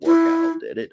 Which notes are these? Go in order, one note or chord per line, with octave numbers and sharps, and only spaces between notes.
E4